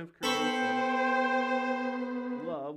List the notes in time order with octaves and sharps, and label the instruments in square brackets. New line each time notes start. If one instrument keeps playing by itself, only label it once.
[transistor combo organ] B3 [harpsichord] A4 B5 C#6 [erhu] C5 [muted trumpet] G5